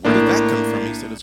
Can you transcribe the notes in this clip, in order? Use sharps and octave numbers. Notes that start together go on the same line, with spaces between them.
A2 A#3 D4